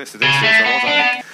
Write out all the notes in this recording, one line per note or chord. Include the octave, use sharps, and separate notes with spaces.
C#3
A3
B3
D4
B3